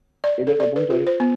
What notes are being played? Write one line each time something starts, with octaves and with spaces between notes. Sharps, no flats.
D5
A4
D5
B4
F4
C5
B3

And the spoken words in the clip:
el otro punto es